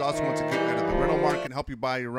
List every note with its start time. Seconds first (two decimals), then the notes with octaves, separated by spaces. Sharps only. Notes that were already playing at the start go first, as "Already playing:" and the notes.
Already playing: A2 F3 A3
0.13 D#3
0.51 E3 G3 A#3 D#4 G#4
0.90 F3
1.29 F3 A3 D4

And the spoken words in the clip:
Also wants to get you out of the rental market and help you buy your